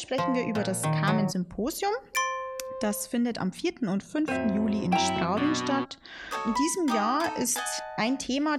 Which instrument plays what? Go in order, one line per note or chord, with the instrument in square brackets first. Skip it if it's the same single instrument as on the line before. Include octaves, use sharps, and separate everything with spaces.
[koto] F3
A#2
D#3
F#3
[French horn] C5 [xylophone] C6 A6 D7
[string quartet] F2 A2 F#3 [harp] C4 D#7 [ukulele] C5 E5
[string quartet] F#2 F#3 [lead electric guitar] E4 [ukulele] G5 A#5
[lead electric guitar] B2 [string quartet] B3 [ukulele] D4
[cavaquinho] F#4 A4 C#5 D#5
B5
D#4 G4 D#6
D#4 A4
D#5 F#5 G#5 A5